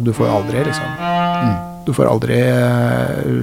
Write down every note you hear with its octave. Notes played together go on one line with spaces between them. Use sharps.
D3
D#3
F3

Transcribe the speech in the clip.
du får jo aldri liksom Mm. Du får aldri eh,